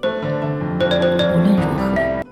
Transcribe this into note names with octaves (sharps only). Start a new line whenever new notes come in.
A3 C5
D3
D3
F2
F2 C5
D5
F3 C5
F2 D5
A3
C2
G3
G3 E5